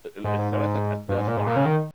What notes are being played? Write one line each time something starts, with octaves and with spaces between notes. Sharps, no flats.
G#2
G#2
G#2
G2
G#2
A#2
G#2
A#2
C#3
D#3